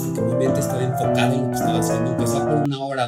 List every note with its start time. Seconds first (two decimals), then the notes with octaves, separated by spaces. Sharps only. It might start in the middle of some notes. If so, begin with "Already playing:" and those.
Already playing: C3 E3
0.17 A#4 C5
0.32 C5 D5
0.46 A2 E3 D5 E5
0.69 G5
0.81 F#5
0.92 F5
1.03 B2 D5 E5
1.52 F#5
1.61 A2 E3 D#5 F5
1.75 A4 B4
1.89 C#5 D#5
2.18 A#2
2.38 F#5
2.47 D#5 F5